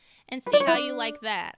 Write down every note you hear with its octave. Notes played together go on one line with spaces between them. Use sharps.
B4
D5
C#5
E4
D4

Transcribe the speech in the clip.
and see how you like that.